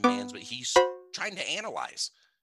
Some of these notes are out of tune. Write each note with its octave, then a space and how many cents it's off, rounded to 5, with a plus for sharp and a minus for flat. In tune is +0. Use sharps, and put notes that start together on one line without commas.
B3 +0 D6 +0
F#4 -25 C5 +5 B5 -15